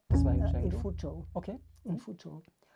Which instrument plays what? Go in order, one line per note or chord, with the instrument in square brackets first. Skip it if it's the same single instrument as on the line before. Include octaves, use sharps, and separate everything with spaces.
[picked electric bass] A#1 E2 D3 C#4